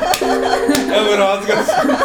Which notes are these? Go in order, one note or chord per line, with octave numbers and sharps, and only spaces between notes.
C4 G4 A#4 F5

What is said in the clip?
てやめろ恥ずかしい。